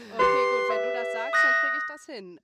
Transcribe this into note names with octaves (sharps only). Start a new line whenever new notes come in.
G4 B4 C6
E5
D#6 F#6 A#6